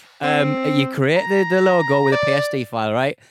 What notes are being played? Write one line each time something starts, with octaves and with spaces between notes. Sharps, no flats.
C4
A#5
D5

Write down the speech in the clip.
Um, you create the, the logo with a PSD file, right?